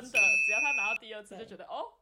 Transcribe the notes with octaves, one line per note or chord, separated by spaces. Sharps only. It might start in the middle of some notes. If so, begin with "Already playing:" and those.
D#7 E7